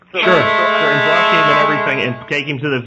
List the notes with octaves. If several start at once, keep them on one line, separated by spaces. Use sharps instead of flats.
G#3 A3